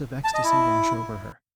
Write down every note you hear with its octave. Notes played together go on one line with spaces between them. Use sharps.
A5
D#5
E4